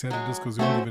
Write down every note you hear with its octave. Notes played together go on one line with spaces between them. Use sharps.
F#3 G#3
A3 C#4 F#4 C5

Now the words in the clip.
ja die Diskussion, die wir